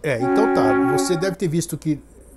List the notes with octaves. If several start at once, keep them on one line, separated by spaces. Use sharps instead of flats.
C#4 F#4 G5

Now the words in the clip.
É, então tá. Você deve ter visto que